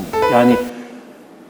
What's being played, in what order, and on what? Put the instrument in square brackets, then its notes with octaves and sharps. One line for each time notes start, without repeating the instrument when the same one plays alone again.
[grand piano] A4
B4
B4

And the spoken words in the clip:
gibi. Yani